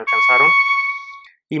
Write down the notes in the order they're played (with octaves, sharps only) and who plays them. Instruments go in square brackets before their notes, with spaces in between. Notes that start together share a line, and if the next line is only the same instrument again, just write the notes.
[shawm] C#6